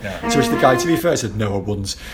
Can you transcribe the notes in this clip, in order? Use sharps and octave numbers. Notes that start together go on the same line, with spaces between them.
A#3
F4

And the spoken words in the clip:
Yeah. To which the guy, to be fair, said, no, I wouldn't.